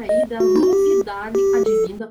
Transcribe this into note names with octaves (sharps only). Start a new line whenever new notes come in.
D#5
F#4
D#4
F#4
G4
G4
A4